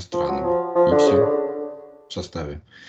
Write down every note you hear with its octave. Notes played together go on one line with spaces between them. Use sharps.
F3
F#3
F3
F3
D3
C#3
D3